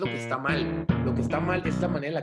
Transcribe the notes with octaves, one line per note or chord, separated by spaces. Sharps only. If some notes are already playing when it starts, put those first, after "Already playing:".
A#2
D2 E3
E2 A#2 C#3 A#3
G1 E3
B1